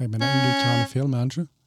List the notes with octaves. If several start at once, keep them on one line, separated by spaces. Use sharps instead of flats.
C#4